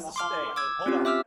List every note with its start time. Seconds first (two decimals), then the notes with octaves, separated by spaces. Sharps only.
0.16 C6 D6 F6
0.56 D6 E6 G#6
0.86 C4 C#4 F4 G4
1.05 E5 D6 E6 F6